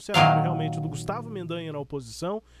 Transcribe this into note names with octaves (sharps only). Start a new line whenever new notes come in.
A#2 D#3 F#3 F5